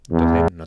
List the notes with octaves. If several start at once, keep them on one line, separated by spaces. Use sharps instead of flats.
E2